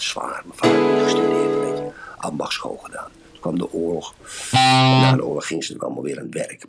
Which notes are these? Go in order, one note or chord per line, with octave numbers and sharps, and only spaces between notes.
D3 G#3 B3 E4 G#4
C3 G5